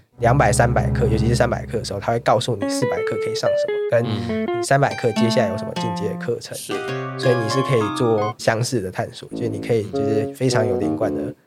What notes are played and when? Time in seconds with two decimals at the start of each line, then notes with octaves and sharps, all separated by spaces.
0.16 C#2 B2
2.62 C#4
2.82 B4
2.97 A4
3.46 D5
3.68 G#4
3.92 A#2
4.29 A3
4.48 F4
4.91 G5
5.16 A3
5.76 F3
6.71 G4 D#5 F5 F#5
6.88 C3 C#5
7.23 F4 C#5 G#5 G#6
7.50 D5 C6 C#6
7.81 D#4 D6 D#6
8.18 G#4 F#5 C6
9.32 A1
9.94 C#3
10.51 B2
10.81 D#2
11.01 D2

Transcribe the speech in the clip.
两百、三百课，尤其是三百课的时候，他会告诉你四百课可以上什么，跟你三百课接下来有什么进阶的课程。是，所以你是可以做相似的探索，就是你可以就是非常有连贯的。